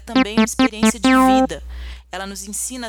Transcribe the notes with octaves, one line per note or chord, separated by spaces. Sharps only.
C4
A3
C4
A3
C4